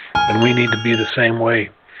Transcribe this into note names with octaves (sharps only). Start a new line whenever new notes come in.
G#5 F6
F7
F6
F7